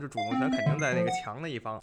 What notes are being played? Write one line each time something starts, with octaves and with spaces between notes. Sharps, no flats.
F5
C4
E5
D3
C7
F3
F#5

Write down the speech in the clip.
就主动权肯定在那个强的一方。